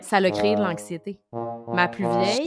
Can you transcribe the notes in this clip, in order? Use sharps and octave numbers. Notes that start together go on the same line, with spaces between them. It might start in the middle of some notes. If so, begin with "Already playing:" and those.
G#2
A#2
A#2
A#2